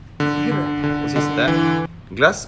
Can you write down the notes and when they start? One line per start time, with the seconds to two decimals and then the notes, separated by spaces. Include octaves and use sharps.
0.20 D3
0.51 D3
0.84 D3
1.16 D3
1.48 E3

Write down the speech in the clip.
Good rep. Og siste. Glass.